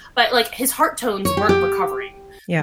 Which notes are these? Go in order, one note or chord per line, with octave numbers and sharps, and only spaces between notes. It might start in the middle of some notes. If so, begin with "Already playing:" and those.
C#5
G4
G4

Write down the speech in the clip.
but like his heart tones weren't recovering Yeah.